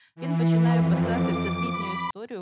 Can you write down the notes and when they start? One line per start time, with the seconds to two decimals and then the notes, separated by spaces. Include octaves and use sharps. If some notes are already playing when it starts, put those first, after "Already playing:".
0.15 E3
0.71 F2
1.07 D6
1.71 B5